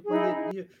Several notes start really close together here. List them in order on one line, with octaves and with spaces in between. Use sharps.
G#4 D#4 E4